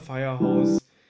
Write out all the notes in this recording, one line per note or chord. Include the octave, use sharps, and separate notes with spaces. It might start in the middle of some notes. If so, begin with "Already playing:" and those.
E3 G3 D4